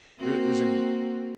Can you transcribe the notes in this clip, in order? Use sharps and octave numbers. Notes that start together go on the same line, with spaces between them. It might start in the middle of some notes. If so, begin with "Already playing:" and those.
A#3 C4 F#4